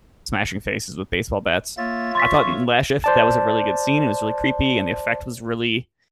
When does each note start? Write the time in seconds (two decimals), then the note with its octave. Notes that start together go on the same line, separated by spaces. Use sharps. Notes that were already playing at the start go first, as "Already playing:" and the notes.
1.78 A#3 F4 C#5 E5 A6
2.15 C6 C#6 A6 B6
3.04 C5 D5 A5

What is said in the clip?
smashing faces with baseball bats. I thought in Last Shift that was a really good scene. It was really creepy, and the effect was really